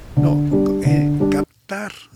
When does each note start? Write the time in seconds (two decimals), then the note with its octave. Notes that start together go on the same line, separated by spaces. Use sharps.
0.17 D3
0.51 G3 D4
0.85 D3
1.20 G3 D4